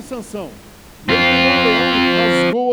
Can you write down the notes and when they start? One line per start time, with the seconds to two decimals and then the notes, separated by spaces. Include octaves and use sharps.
1.09 C4 F4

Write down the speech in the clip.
Sansão, e ele pegou um leão e rasgou